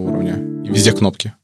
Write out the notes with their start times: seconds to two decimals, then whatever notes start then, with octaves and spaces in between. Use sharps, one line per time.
0.05 D3 A3 E4
0.69 E3 G3 D4 G4